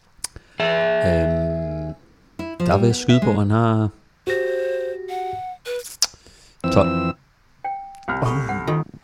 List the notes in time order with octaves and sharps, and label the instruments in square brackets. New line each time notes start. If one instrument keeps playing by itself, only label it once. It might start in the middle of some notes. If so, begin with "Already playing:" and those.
[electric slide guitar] G#4 E5
[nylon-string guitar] E4
F3
G3
B3
E5
G#3
[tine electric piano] F#4 G4 A#6 [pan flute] C5
[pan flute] F#5
B4
[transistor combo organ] F2 E3 C4 E6
[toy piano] G5
[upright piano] C2 F6
[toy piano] A4 B5 C#6
F#5
[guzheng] D#3 [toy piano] F4 A4 D#5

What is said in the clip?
Øhm, der vil jeg skyde på, at han har 12.